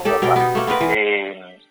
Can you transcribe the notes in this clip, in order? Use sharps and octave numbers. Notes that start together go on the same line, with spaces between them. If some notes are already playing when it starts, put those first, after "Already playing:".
D#4 G4 A4 D5
B2 A#4 D5 G5
B3 D#4
A3 A#3
B3 C4 A#4 B4
E3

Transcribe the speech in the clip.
Europa. Em,